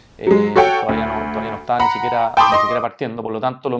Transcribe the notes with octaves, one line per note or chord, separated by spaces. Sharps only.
F#3 G#3
F#4 A4 C#5 F#5 G5
D2
F#5 A#5 B5
G5 A5 B5 C6 D6 D#6
D#5 C6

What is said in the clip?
eh, todavía, no, todavía no estaba ni siquiera, ni siquiera partiendo, por lo tanto lo